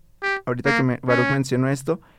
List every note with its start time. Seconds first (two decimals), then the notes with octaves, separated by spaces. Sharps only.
0.23 G4
0.66 A#3
1.09 C#4